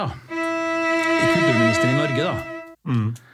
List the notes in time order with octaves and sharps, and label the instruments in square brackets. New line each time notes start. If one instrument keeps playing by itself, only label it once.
[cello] E4 E5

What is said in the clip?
da, kulturministeren i Norge, da mm.